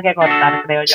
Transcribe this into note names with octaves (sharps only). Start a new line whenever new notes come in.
D4 F#4 A4